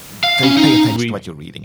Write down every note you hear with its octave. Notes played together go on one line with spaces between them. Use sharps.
F5
C#4
D#4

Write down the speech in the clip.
they pay attention Read- to what you're reading.